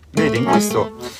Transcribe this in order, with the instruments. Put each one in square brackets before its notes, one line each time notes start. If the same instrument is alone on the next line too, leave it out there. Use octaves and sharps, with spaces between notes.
[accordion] E2 [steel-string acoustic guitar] A3
[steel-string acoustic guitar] A#3
[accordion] B2 F#3 A3 C#4
[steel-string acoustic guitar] G#3
[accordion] E2 [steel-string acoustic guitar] A3
[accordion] B2